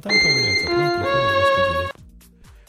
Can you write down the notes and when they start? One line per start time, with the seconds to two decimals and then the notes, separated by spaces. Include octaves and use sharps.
0.10 C7
0.70 F4
1.04 C#5